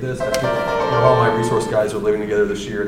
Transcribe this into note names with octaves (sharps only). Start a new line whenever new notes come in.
C5 E5
C5 E5
A#4 D5
A#4 D5
A#4 D5
A4 C5
A#4 D5
A4 C5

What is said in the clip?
this. I think you know, a lot of my resource guys are living together this year.